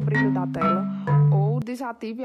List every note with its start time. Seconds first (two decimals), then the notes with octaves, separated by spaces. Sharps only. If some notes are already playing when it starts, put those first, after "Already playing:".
Already playing: D3
0.15 C4
0.61 G3
1.07 D3